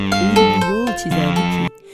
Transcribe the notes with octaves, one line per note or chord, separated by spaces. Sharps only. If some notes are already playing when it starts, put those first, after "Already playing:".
Already playing: G2
F5
A4
C5
F4
F2 F5
A4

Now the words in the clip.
öyle bir yol çizerdi ki